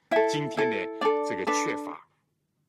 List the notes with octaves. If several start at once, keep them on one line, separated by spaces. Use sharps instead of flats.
E4 A4 E5
E4 A4
D4 A4 D5
D4 A4 B4